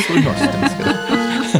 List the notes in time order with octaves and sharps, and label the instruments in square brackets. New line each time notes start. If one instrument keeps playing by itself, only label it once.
[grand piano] A1 [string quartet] G3 F4 [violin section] D#5
[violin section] A4 F#6 [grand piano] A#4 D#6 G#6
[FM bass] A#3 [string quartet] F4 G#5 [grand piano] D#6 B6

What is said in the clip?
そういうのは知ってますけど。